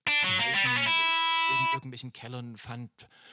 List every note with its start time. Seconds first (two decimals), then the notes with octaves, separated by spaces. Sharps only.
0.08 D4
0.23 F#3
0.39 A#3
0.55 G3
0.65 B3
0.76 C#4
0.86 E4